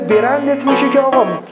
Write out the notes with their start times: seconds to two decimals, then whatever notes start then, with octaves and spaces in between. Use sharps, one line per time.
0.10 A#2
0.67 F3 B3 A4 C#5 G#5 C#6
1.12 D#4 E4 C#5 D#5 E5 G5